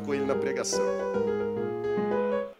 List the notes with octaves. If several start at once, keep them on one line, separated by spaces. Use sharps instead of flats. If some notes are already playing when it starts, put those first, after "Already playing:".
Already playing: G#2
G#4
G#4
G3 A#4
G3 B4
C#5
B4
G#2 A#4
G#4
A#4
A#2 G#4
G#4
G#3
B4
C#5